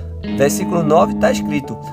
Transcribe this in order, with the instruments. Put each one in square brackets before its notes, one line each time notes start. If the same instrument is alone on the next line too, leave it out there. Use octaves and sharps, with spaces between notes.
[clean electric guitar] G#3 D#4